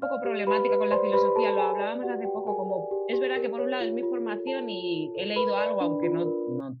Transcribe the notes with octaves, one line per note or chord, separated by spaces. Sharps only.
D5 F5 F6
G4
G4 B4 B5
B4
C5 D5 C6
G4 B4 B5
G4 A4 A5
A5
G#4 B4 G#5
D5
F#4 G4 F#5
G4 G5
G#4 A#4 G#5
D5
G4
G4
A#4
C#5
F4
F4
A4
A4 C#5 A5
F4
F4
A4
A#4 B4 B5
D5
D4
F4
A#4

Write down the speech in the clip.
poco problemática con la filosofía, lo hablábamos hace poco, como es verdad que por un lado es mi formación y he leído algo, aunque no, no